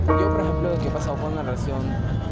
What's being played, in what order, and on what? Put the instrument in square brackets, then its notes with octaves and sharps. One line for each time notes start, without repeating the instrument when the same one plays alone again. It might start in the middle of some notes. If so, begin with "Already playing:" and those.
[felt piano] D#4 A#4 C#6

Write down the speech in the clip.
yo por ejemplo, que he pasado por una relación